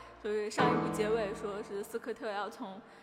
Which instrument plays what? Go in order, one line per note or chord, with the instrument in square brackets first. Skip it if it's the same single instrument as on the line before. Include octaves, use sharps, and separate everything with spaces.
[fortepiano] E2 G#2 D3 G#3 B4 F#6